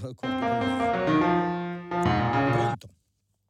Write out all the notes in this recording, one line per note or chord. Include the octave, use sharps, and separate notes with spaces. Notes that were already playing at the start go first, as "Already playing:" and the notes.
C4
A#3
C4
A#3
F#3
D#3
F3
F3
G#2
A#2
C#3
A#2